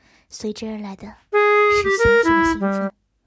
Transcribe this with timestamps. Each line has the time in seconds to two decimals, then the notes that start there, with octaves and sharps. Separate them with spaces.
1.33 G#4
1.84 G4
1.99 A#4
2.24 E4
2.60 G3